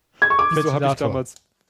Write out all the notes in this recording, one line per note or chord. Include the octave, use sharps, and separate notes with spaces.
G#6
C#6
D6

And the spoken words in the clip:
wieso habe ich damals...